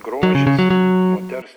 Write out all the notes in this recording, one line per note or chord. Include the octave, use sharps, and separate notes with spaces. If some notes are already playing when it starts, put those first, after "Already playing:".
F#3
C#3
C#3
F#3
F#3